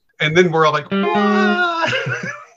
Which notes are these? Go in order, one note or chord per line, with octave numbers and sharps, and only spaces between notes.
G3
F4
G#3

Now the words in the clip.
and then we're all like what?